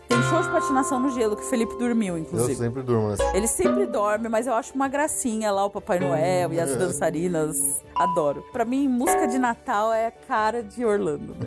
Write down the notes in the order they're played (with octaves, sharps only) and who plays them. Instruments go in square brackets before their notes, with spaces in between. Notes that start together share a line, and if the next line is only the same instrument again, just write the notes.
[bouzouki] C3 F4
[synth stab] A#1 B4 C#5 G#5
B3 D5 D#5
[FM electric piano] C#3 F3 C#4 G#4 A4
[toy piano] B5
E4 G4 D5 D#5 F#5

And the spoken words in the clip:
Tem show de patinação no gelo, que o Felipe dormiu, Eu inclusive. sempre durmo nesse show. Ele sempre dorme, mas eu acho uma gracinha lá o Papai Noel e as É. dançarinas. Adoro. Pra mim, música de Natal é a cara de Orlando.